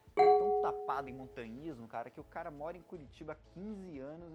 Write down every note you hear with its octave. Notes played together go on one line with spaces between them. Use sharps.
G#4 F#5